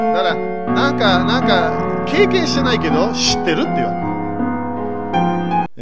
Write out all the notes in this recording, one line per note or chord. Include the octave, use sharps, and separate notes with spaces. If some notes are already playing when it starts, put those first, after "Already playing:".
Already playing: A3 F5
F#3
B2
E2
A3 F5
F#3
B2
E2
B3 G5
G#3 F#5
F3 F5
G#2
B3
G#3
F3 G5
G#5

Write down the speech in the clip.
だからなんかなんか経験してないけど知ってるっていうわけ。